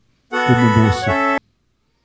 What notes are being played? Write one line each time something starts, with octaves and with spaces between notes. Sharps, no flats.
B3 F#4 A4 F#5
B5
F#5
C#5
C#4 A4 E5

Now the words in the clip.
como o moço.